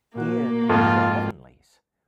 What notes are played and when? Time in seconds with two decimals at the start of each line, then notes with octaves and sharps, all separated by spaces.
0.15 A#2 A#3 F#4
0.69 F2 G#2 F4